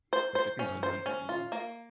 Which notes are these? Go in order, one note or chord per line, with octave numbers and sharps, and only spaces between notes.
C5
C5
C#4
C5
C#4
F4
A#3